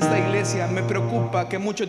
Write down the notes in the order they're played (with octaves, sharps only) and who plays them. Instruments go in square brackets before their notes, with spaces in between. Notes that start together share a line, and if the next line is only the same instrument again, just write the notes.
[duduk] A#2 [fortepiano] D#3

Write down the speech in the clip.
esta iglesia, me preocupa que muchos